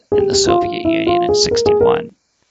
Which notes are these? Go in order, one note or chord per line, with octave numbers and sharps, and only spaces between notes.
G#4
G4
G4
F4
F4
E4
F4
G#4
A#4
G#4
A#4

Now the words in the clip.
in the Soviet Union in 61.